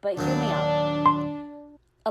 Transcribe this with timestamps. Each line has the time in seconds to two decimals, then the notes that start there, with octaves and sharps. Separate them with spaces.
0.17 D#2 A#2 F#3 D4
1.06 C6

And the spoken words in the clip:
but hear me out. A